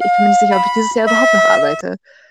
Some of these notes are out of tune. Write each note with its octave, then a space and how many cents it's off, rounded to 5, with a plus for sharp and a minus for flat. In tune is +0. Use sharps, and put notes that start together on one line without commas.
F5 +30
B5 -5
E5 -25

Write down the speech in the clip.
ich bin mir nicht sicher, ob ich dieses Jahr überhaupt noch arbeite.